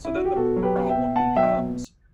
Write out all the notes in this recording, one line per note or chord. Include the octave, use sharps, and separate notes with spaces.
E4
F#4
G4
B2 F#4 A4
F#3
G4 B4
B2
E5 G5
B2
B2 F#5 A5
F#3 E5 G5
B2